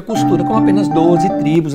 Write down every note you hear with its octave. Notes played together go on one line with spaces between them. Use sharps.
E5
C3 A3 D4 G5
C3 A3 D4 A5
E3 A3 D4 G5
E5
G5
E3 A3 D4 D5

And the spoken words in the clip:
costura como apenas 12 tribos